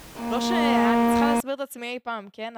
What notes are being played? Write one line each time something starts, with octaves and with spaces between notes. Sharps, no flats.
A#3